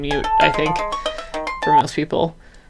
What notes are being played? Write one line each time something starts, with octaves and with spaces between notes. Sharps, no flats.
G#5
A4
F5
G#3
F3
G#3
C#6
D#5
E5
D#3
C6
A5